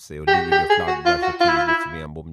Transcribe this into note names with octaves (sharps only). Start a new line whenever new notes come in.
G4
F#4
G4
G#4
F#4
F4
F#4
F4
E4
F4
E4